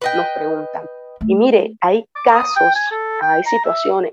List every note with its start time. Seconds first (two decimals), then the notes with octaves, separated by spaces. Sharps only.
0.02 B4 D#5 G5
1.21 A3
2.16 D6
2.35 D#6
2.56 G5
2.76 G#5
2.91 A4
3.22 G5
3.47 A#5
3.65 E5